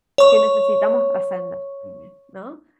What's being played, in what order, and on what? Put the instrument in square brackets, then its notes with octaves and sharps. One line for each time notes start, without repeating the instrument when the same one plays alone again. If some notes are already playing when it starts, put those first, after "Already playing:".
[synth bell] C#5 C#6